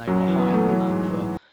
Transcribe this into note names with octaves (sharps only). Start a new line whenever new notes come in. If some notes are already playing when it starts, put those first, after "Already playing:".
F#2 F#3
E3
B3
E3 A3
E3 F#3
G#2
E3